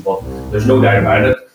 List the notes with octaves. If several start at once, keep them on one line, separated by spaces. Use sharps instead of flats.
C2
A2
D#2